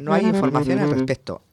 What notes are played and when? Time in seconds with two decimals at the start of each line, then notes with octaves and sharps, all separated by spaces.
0.09 G3
0.22 A3
0.32 G3
0.42 C3
0.51 D3
0.65 C3
0.79 D3
0.94 C3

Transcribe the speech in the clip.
No hay información al respecto.